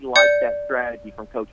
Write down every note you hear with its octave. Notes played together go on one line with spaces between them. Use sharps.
D5 G6 C#7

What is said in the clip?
like that strategy from Coach